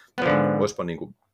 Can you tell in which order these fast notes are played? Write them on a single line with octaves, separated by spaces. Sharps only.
B3 F3 D3 G#2